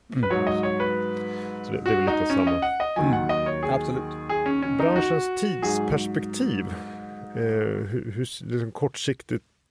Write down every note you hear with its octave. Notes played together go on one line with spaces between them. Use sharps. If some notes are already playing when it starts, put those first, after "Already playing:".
B4
G#2 F#3 C#5
D#5
C#5
B4
F#4
D#4
C#4
D#5
F#5
D#5
D#2 D#3 F#3 G#5
F#5
D#5
C#5
G#4
G#4
C#4
C#4
D#4
F#4
G#2 F#3 G#4